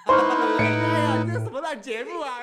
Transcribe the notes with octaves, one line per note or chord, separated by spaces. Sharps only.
D#4 E4 B4 C5 C#6 F6
A2 C#7 D7